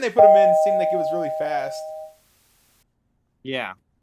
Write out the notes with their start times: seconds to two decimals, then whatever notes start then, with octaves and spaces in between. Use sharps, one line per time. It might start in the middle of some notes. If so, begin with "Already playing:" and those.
0.19 D#5 G5